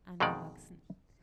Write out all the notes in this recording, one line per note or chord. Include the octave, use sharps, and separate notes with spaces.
F2 B2 D#3 G#3 D5